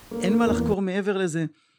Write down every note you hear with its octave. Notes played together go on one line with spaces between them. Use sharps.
A#3
A#3
E2